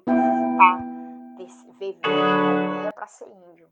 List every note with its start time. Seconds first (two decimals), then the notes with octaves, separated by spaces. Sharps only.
0.07 B3 E4 G5
2.04 D3 F#3 D4 F#4 G#4 B4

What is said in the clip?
precisa estar tá, ver vindo de uma aldeia para ser índio.